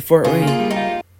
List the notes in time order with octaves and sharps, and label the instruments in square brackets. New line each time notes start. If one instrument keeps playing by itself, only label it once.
[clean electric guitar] C#3 [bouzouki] F4 G#4
[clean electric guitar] A#3
[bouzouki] F4 G#4
[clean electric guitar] G3
[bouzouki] D#4 G4
[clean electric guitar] F4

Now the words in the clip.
Fort Wayne.